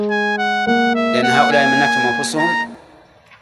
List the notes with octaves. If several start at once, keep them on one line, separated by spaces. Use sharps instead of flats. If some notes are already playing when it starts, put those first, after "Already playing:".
Already playing: G#3 G#4
G#5
F#5
A#3 A#4 F#5
E5
F#5
G#5
A#5